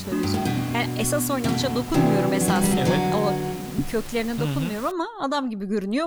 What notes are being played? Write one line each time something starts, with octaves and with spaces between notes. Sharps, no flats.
A3 D4 F#4
G2
A2
B2
C3
B2 D3
C3 E3 D4 F#4 B4 D5
F#3
G3
F#3
G3
D3 F#3
D3 F#3